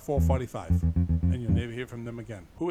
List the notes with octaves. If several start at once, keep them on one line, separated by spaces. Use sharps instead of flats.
E2
F2
E2
F2
E2
F2
E2 G2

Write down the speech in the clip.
4:45." And you'll never hear from them again. Who